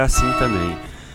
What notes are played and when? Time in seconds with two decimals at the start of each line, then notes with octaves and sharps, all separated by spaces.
0.13 D#4 F#4 E5 E6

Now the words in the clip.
assim também.